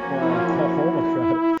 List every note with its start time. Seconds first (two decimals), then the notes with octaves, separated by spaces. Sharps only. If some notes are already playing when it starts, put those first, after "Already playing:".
Already playing: F3 A#3 C#4 F#4
0.21 E4
0.34 F4
0.47 E4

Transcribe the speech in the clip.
Com a, com a Roma, cara.